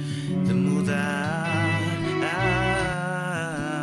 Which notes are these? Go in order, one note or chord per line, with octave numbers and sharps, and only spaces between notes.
F#2 C#3 F#3
G#3
G#2 E3 E4
F#4
B1 E4